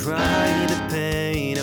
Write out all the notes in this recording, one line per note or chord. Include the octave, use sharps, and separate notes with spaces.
F2 C#4 D#4 G5 A#5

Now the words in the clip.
cry the pain